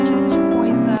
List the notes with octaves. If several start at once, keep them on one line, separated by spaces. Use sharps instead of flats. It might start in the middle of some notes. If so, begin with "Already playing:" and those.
Already playing: G3 C4 C#4
G3
E4
A#3 E4
C3